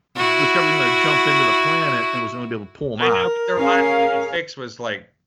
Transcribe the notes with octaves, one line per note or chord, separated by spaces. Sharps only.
E4 F#4
A#4
C#4 G#4 F5